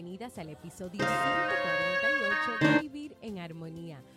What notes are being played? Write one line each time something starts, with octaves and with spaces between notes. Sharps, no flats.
D#4 C5 F5
C#5
D#4
D#3 D4 C5